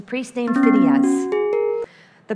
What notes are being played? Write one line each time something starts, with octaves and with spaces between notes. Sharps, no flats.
B3
C#4
B3
C#4
F#4
G#4
A#4